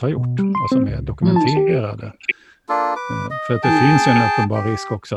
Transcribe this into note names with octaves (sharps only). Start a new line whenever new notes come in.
B2
G3
C6
C4
C#2
F3
A5
G4
A#3 D4 F4 A4
B4 D6
D#5
G#4 G5 A5
G4